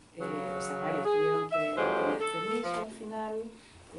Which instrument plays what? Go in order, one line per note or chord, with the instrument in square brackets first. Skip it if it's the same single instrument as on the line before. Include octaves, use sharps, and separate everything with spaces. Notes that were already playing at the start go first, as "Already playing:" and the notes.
[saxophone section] C#3 F#3
G#4
E5
F2 E3 F#3 G#3 G4 C5
A4
F3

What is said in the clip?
o sea, varios tuvieron que tener permiso al final,